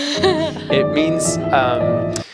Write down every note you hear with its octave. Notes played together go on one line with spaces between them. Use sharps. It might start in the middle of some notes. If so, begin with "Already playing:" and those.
G1 F#2 D#3 G#3 D#5
G1 F#2 D#3 G#3 D5
D#5
A#1 G#2 E3 E5
E5
D#5
A#1 G#2 E3 D5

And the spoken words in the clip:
It means um,